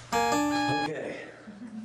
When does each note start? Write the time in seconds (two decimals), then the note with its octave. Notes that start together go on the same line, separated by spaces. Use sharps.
0.12 A#3 G#5
0.32 D4
0.52 G#5